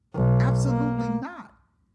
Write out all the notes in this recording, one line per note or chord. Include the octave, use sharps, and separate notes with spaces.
B1
A#3